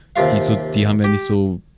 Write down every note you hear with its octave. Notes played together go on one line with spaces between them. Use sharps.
D#2 C3 F4 F5
G4